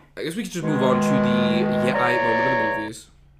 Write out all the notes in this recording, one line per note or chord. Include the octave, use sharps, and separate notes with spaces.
B2 D#3 G#3
E2 C#5 D5 A#5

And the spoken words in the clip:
I guess we could just move on to the yeah I moment of the movies,